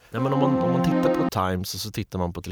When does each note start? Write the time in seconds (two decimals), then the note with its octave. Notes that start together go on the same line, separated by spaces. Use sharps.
0.18 C4
0.42 F3
0.65 F3
0.91 D#4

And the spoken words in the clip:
Ja, men om, man, om man tittar på Times och så tittar man på till